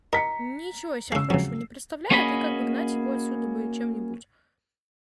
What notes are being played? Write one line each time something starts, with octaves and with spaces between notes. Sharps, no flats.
A#4 D#5 A#5 B6 C#7
C#3 G#3 E6 C7
F2 G#2 C#3 F#3
A#3 C#4 F#4 G#4 D#5 B5